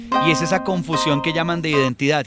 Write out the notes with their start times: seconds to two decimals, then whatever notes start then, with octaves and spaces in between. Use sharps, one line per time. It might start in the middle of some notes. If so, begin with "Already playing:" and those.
Already playing: A#3
0.12 C4 C5 D#5 G5
0.93 C5 D#5 A#5
1.73 C5 D#5